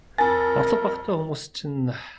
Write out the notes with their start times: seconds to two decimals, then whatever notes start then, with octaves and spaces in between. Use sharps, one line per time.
0.18 F2 A#4 G#5 A5 A6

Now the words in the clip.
Орлого багтаа хүмүүс чинь